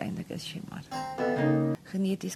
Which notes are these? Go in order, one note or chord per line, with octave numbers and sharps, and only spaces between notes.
C4 C5 A#5
F2 B3 E5
C#3 A#3 D#4